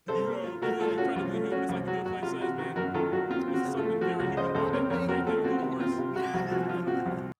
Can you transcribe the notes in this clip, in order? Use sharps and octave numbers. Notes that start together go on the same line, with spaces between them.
C3 A4 C5
A#3
F4
A3 F#4 A#4
F4 A4
C#4 F#4
C2 F4
A3
C#4 F#4
C2
F#3 F#4
F#3 F#4
C3 F4
C3 F#4
D#3 F#4
F#2 F#4 A#4
D#3 F4 A4
F#3 F#4
C4 F4
C4
F#4
C#3
F4 A4
A3
F3 F#4
C#2 F#4
C#3 C5 D#5
C#2 A4 C5
C4 A#4 C#5
F2 A#4 C#5
C4 F#4 A#4
A3 F4 A4
C4 F#4
C3
C4 F4
C3
C3 F#4
C2 F#4
F3 F#4
F3 F4
C4 F#4
C2